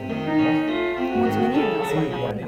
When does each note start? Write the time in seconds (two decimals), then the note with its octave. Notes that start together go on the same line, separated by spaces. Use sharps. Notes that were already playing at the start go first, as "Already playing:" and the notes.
Already playing: C3
0.10 D#3
0.25 D#4
0.39 C#4
0.68 A3 F4
0.97 C3
1.10 F#4
1.26 D#3
1.54 C#3 A4
1.83 F#3
2.11 C#3